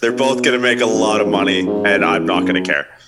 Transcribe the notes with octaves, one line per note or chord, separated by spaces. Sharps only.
B2
F#2
G#2
E2
F#2
G#2
E2
F#2